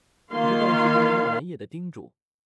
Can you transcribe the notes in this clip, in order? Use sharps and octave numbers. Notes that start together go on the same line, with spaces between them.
D#3 A#3 F4 F5 C6